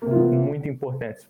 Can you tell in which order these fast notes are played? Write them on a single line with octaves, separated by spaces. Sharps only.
A#3 C3 F4 E3 B3